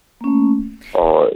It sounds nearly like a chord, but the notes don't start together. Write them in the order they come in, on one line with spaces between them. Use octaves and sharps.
A#3 C#4 A3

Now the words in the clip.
Og,